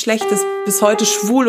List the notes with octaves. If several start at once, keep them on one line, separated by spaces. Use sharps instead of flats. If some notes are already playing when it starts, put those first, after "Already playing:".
G4
G#4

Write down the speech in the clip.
schlecht, dass bis heute schwul